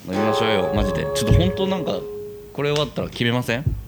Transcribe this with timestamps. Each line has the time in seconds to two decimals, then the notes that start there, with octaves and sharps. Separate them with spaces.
0.13 G#2 F3 G4 A4 C#5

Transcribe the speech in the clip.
飲みましょうよ。マジで。ちょっと本当なんかこれ終わったら決めません？